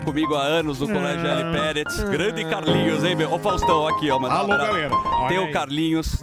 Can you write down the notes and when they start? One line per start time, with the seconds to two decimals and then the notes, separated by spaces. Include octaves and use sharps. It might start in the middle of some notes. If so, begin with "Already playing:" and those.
Already playing: D#3 C4
0.23 C6
1.31 D#5
1.59 D#6
1.86 F6
2.67 G#2 D#3 G#3 C4
3.49 D#6
3.62 A#5
3.70 C6
3.90 C6
4.10 A#5
4.30 D#6
4.51 F6
4.71 D#6
4.92 C6
5.05 C6
5.12 A#5